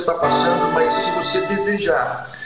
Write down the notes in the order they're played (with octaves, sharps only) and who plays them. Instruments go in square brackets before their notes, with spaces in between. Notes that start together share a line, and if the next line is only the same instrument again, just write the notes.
[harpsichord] D#2 B3 [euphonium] D4 [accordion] A4 [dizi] A5
[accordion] E5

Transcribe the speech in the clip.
está passando, mas se você desejar desejar,